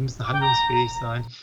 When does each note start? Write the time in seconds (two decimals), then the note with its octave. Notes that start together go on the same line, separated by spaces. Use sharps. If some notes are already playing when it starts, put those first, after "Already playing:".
0.24 D6
0.32 G5
0.41 A#5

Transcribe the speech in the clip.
müssen handlungsfähig sein.